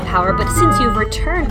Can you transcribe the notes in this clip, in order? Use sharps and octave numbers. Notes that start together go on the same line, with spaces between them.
G#1 C#2 B3
D#6
A2 G#4 C7
G3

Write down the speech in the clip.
power, but since you've returned